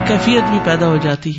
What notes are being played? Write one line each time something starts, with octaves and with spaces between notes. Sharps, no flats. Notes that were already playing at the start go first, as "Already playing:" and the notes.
Already playing: B1 A2 F#3 F#5
A5